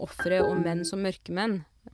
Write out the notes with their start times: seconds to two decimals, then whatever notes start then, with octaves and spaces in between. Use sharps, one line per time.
0.19 G6
0.39 G#4
0.55 E3